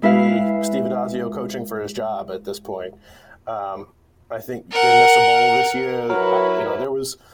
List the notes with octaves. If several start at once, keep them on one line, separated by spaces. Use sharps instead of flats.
G#3 E4 B4 F5
A#4 F#5
F#3 E4 A#4 B4